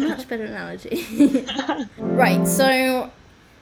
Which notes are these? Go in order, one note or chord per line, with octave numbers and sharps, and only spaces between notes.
C3 F3 G3 A3